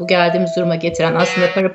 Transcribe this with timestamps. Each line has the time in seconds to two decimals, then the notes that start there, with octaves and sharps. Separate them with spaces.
0.02 E5
0.89 B4
1.20 F#3